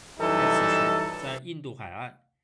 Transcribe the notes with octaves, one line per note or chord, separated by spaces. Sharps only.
F#2 E3 G3 D#4 E4 A4